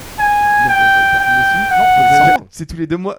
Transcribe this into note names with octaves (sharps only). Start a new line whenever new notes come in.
G#5
G5
G5
F#5